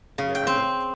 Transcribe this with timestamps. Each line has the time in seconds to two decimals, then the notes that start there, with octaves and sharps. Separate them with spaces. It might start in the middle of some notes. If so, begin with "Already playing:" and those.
0.18 C#3
0.35 G5
0.47 C4